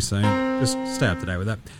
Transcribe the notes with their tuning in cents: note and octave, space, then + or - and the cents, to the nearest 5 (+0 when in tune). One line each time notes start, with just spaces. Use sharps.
C4 +0 A#4 +0 A#5 +0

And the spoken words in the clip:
soon. Just stay up to date with that.